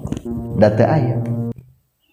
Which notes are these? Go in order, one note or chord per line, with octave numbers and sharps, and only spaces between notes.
A#2
A2
A#2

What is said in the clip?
da teu aya.